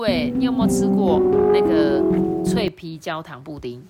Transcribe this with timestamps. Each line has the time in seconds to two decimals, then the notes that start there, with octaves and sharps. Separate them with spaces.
0.08 B3
0.35 C4
0.61 G3
1.07 F#4
1.33 G#4
1.65 E4
1.90 F#4
2.10 F#3
2.47 F#3